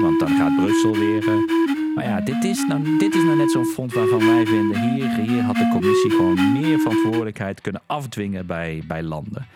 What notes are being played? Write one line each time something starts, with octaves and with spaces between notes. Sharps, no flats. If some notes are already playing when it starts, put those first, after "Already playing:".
Already playing: E4
C#4
E4
E4
E4
E4
C#4
D#4
G#3
A#3
C#4
D#4
E4
F#4
E4
E4
A#3
A#3
B3
A#3
F#4
E4
C#4
D#4
E4
E4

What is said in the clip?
Want dan gaat Brussel weer. Maar ja, dit is nou, dit is nou net zo'n front waarvan wij vinden... Hier, hier had de commissie gewoon meer verantwoordelijkheid kunnen afdwingen bij, bij landen.